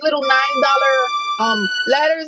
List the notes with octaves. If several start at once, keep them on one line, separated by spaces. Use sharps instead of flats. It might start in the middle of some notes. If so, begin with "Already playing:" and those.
D6
F#6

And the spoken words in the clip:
little nine dollar um letters